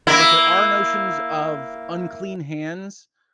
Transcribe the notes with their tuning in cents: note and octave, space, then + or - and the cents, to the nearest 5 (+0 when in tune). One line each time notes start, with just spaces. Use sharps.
A#3 +0 E4 +0